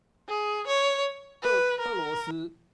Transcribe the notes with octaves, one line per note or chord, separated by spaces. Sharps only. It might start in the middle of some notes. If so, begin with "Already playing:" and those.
G#4
C#5
B4
A#4